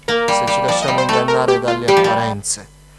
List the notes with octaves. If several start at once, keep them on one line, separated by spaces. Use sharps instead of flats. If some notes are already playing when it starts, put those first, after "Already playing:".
A#3 A#4
G3
G3
F3 D5
D#5
G3
C5
A3 A4
A#4
G4
F4
G3 G4
F3
G3